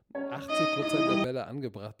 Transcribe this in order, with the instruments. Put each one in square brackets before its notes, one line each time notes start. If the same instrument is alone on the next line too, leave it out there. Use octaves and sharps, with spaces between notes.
[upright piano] C#4 C#5
[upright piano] D#4 [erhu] D#5
[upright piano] E4
[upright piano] D#4 [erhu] D#5
[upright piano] E3 E4
G3 G4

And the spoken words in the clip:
80 Prozent der Bälle angebracht.